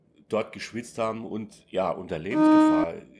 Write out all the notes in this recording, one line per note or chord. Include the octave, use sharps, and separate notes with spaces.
D#4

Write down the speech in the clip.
dort geschwitzt haben und ja, unter Lebensgefahr